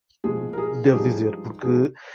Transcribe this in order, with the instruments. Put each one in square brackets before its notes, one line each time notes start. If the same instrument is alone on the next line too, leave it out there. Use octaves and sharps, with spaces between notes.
[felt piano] G#2 F3 G#3 G#4
A#4
G#4
G4
G2 F3 G#3 D#4 G#4
F3 G#3 D#4 G#4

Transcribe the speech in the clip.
devo dizer, porque